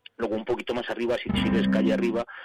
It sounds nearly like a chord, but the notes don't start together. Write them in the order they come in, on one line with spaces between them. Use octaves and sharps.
G#3 G3 C4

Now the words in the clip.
Luego un poquito más arriba, si sigues calle arriba,